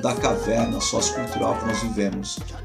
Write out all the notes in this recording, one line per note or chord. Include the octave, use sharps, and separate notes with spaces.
G#4
A#4
G#5
D#6
C#6
G#4
E5
G5
A4
C#5
C6